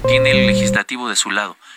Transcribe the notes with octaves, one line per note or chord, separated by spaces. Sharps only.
A#2 C5
G3